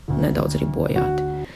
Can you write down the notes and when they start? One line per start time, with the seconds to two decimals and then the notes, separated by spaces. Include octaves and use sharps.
0.08 D2 D3
0.95 D2 D3 F#4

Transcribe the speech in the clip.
nedaudz arī bojāti.